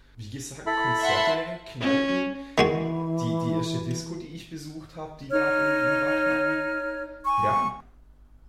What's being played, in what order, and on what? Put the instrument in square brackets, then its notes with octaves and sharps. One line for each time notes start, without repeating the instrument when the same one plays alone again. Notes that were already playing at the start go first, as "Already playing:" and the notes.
[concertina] E4 A4 B5
[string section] E5 F#5 C6
[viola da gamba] C#4
[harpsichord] D#3 G#3 F#4 [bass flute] E3
[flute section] D#4 C#5 F6
G#5 C#6